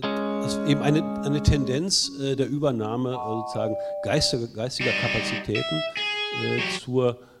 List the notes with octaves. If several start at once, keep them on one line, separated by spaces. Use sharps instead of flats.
G#3 C#4
C#4
D#5 F#5 A5 B5 C#6
D5 G5
G3 D#4
E5
G#4
F#3 G4